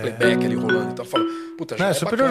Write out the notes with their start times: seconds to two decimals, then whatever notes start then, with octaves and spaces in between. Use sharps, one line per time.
0.23 B2 F#3 B3 F#4
0.69 F#4
1.16 E4